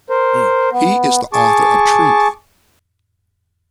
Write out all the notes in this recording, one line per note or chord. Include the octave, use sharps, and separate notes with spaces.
A#4 C5
B3
G#4 A5 C#6 D6